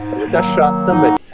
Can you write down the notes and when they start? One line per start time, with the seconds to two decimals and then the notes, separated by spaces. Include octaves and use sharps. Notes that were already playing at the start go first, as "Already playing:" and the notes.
Already playing: G#2
0.25 D#3 F#3 A#3
0.87 G#2 D#3 A#3 D#4 F#4